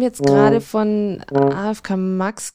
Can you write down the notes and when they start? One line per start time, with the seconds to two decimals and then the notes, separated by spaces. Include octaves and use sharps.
0.22 C#3
1.33 C#3